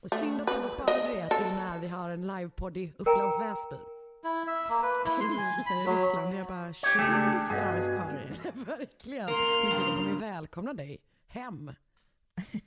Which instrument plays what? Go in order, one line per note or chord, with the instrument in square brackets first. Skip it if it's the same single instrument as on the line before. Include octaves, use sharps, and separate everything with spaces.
[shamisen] A3
B4
D#5
A4
[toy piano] A#4 G5 G#5 A#5
[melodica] E4
E5
A#3
B4
E4
C6
G#5
B5
F#3
[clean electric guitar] G4 C#5
[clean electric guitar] C#2 A3 [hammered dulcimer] G4 G#4
[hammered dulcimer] D4
[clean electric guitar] G2 [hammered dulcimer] B2 G#4
[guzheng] A#3 [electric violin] C6 F6
[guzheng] G2 C#3